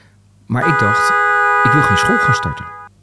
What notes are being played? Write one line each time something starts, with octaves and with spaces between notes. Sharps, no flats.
G#4 B4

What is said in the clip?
Maar ik dacht, ik wil geen school gaan starten.